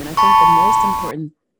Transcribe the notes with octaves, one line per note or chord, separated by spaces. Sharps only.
A5 B5 C#6